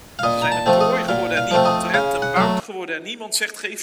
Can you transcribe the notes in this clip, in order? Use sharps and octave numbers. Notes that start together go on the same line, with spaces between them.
F5
A#2 D#5
A#5
A5
F3 A3 C4
D#5
A#2 F5
F5
F3 A3 C4
D#5
C#3 F5
F#5
F#3 A3